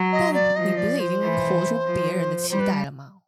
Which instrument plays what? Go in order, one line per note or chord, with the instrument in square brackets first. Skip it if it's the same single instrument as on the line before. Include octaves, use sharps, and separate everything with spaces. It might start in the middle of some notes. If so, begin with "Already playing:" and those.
Already playing: [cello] F#3
[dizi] D#5
D5
[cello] F3 [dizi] D#5
[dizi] D5
C5
[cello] E3
F3
[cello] G3 [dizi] C5
[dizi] B4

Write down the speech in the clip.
但你不是已经活出别人的期待了吗？